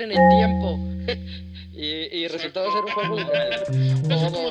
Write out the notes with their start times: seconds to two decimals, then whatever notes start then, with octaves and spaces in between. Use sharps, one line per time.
0.13 E2 F#3 C5 G#5 A#6
2.65 C6
3.03 E3
3.27 D5
3.68 C3
4.02 D#3